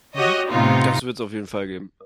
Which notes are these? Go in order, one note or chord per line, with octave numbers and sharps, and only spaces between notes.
F#4 G4 C#5 D#5
A2 C3 B3 D#4 F4